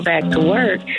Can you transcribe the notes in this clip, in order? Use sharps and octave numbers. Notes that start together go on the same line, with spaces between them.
F2
C3
F#2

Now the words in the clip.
back to work